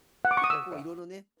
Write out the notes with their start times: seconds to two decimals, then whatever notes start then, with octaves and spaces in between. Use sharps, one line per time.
0.25 F#5
0.31 D6
0.37 C#6
0.44 D#6
0.50 E6